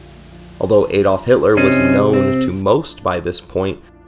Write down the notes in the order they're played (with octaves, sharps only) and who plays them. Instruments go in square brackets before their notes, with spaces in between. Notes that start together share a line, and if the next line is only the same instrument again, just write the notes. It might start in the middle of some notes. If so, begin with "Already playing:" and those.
[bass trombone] C3 [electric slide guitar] C4 C#4 D#4
[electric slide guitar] C4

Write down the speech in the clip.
Although Adolf Hitler was known to most by this point,